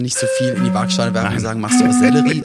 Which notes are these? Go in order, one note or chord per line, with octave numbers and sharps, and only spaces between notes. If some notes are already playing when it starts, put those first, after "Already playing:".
C5
F#3
B3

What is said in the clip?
nicht so viel in die Waagschale werfen und sagen, machst du aus Sellerie.